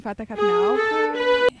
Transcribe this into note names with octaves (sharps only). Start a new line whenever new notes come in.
G#4
A4
B4